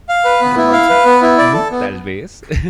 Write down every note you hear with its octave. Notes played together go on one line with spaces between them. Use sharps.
F5
B4
B3
E4
F5
B4
B3
E4
D5
A4
B3